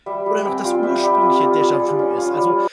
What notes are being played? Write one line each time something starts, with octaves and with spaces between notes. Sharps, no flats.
G3 E5
G3
G#5
C4 G5
F4
G3 E5
G3 G4
C4 F4
F4 G4
G3 G#4
G3
C#4
F4
G3